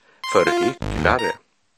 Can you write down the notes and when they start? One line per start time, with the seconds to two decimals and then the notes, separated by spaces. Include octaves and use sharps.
0.24 C6
0.47 F4
0.81 G#1
0.98 D#2
1.19 A#5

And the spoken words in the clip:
för hycklare,